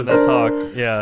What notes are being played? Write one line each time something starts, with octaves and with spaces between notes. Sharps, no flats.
D4 A#4 C5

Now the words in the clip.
is. That talk. Yeah.